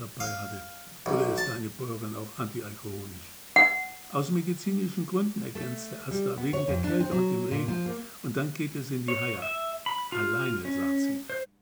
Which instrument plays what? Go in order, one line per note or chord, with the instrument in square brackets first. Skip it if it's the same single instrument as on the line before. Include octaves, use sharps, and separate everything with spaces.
[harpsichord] F5
B1
A5
[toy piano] F#5
[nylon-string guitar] A3
G3
B3
C#5
F2
D4
C4
F#3
A#2
F3
A#3
[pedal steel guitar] C#5
E5
B5
F4
C#4
C5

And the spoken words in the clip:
dabei hatte. Oder ist deine Bäuerin auch antialkoholisch? Aus medizinischen Gründen, ergänzte Asta, wegen der Kälte und dem Regen. Und dann geht es in die Haia. Alleine, sagt sie.